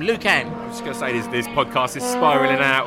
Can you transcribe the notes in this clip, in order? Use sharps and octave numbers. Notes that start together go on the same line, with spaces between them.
A#3
B3
C4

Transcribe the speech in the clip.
Lucan. I was just going to say this, this podcast is spiralling out